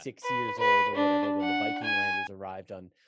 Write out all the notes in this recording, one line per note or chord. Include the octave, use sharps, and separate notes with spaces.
B4
B4
D4
F#5
G#5